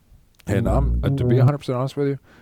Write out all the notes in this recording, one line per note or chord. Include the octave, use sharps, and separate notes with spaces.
A#2
A#1
C#3
B2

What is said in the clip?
And I'm uh, to be 100% honest with you,